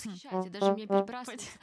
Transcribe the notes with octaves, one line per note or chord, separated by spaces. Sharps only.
F#3
G3
G3